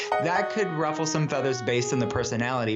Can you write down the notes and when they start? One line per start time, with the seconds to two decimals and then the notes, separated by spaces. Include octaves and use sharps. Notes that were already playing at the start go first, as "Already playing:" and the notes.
Already playing: G#4
0.12 D#5 F#5
0.36 F#4 D#5 F#5
0.83 D#4
1.30 F#4
1.77 G#4